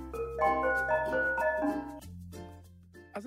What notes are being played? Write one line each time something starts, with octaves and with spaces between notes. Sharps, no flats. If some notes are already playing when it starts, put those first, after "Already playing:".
A#4
D#5 G5 C6
C5
D#5 A#5
C5
D#5 A#5
D4